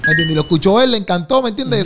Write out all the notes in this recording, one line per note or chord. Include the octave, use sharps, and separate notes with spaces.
G#6
A#6
F#7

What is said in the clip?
¿Entiendes? Y lo escuchó él, le encantó, ¿me entiendes?